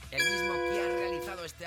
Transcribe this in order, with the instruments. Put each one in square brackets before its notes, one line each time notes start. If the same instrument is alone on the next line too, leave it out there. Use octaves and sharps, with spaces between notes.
[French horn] F4 [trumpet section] B4 [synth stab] G#6 D7